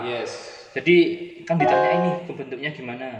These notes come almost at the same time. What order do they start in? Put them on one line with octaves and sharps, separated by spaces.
F#4 D#5 G#5 C5